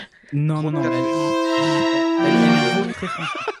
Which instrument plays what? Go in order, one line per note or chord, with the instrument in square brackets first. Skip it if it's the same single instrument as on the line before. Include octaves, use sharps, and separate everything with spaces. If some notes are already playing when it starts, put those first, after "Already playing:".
[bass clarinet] E4 [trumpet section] C5
[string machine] E5 A#5
[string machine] F3 A#3 F#4 [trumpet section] D5 G5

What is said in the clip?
Non, non, non, mais elle, elle, elle, elle les vaut très.